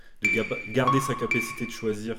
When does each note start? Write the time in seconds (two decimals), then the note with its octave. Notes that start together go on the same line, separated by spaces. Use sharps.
0.25 D7
0.87 C#6
1.31 D7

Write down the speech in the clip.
de garder sa capacité de choisir